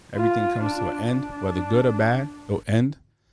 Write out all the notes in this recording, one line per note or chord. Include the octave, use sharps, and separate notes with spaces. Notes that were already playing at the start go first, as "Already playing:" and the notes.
F4
D4
D4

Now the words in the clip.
Everything comes to an end, whether good or bad, it'll end.